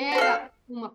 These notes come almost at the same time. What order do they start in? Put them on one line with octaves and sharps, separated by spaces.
F#4 C5 A4 F5